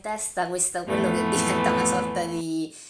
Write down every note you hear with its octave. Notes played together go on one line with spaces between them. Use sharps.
F2 A2 E3 A3 B3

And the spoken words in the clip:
testa questa, quello che diventa una sorta di